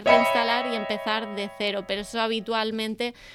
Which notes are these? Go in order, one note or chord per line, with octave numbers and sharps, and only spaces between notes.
C#5 D#5 E5 G5 B5 C#7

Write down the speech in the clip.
reinstalar y empezar de cero, pero eso habitualmente